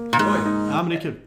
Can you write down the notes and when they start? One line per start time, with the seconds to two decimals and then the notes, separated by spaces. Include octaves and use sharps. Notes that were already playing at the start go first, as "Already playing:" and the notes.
Already playing: A#3
0.13 A#2
0.19 G#2 G#3
0.45 D#4